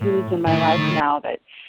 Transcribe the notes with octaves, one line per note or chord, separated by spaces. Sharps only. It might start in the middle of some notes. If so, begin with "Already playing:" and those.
Already playing: A2
A2 D#3
D#3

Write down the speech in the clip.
who's in my life now that